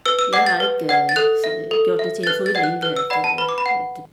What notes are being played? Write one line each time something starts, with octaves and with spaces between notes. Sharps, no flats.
B4 E6
E6
D5 F#5 D6
A6
B4
D5 F#5
A6
A4 F#6
E5
A4
E5
A6
B4 F#6
A6
D5 F#5
F#6
B4 F#6
E6
D5 F#5 B5
A5
B4 B5
D6
B5
F#5